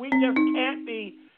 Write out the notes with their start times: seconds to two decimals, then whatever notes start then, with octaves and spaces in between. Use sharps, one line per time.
0.12 C4
0.36 D#4